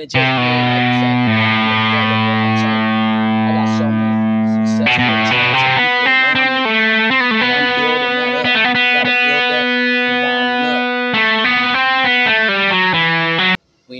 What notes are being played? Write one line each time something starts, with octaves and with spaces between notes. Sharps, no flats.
C3
B2
A2
B2
B2
A2
B2
C3
C4
B3
C4
C4
A3
C4
B3
A3
B3
B3
A3
B3
B3
B3
A3
B3
C4
B3
A3
G3
F#3
E3
F#3